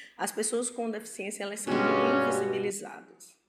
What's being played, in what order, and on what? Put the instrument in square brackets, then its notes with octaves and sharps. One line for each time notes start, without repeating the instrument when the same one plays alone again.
[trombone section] G2 [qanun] B2 G#3 [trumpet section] C#4 [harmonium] G4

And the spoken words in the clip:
as pessoas com deficiência elas são muito invisibilizadas.